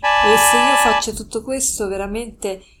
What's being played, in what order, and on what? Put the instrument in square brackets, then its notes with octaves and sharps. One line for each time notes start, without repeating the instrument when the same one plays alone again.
[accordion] D5 G#5 A5 B5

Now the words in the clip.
E se io faccio tutto questo, veramente